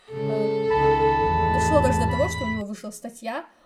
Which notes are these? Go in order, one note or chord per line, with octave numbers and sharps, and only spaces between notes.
C#3 G#3 A4
C#2 D#3 A5 B5
G#1 E2 A2
B5